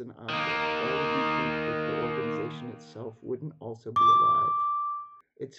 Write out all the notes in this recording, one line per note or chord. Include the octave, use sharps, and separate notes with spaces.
D#3 A#3
D6